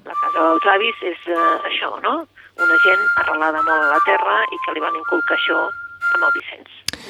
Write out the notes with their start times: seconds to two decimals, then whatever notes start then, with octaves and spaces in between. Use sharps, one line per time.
0.13 D6
1.36 D6
2.60 F6
3.58 E6
3.69 G6
3.82 F6
3.94 D6
4.06 A5
4.31 C6
4.56 C6
4.79 D6
5.05 F6
6.02 F6